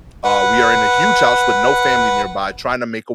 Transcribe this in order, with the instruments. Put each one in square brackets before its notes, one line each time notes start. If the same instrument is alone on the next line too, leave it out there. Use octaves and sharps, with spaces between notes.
[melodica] B4 F#5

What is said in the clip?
Uh, we are in a huge house with no family nearby, trying to make a